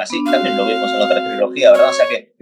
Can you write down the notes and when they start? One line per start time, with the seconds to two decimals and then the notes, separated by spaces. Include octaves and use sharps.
0.10 B3 D4
0.26 C4 F#4 F5
1.74 C#5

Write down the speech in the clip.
así. También lo vimos en la otra trilogía, ¿verdad? O sea que,